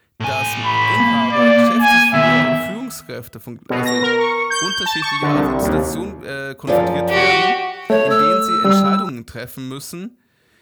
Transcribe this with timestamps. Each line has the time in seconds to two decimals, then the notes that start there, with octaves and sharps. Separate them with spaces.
0.20 A2 G#5
0.65 B5
1.00 A#3
1.32 D5
1.81 G#5
2.14 D#3 B3 E5
3.70 B2
3.86 A#6
4.02 A#4
4.19 C#6
4.50 G6
4.70 G6
4.86 A5
5.02 C#6
5.22 D3
5.35 C2
5.63 D#2
6.67 F#2 F3 D5
7.09 F#4 G4
7.90 A3 C#5
8.10 E6
8.65 G3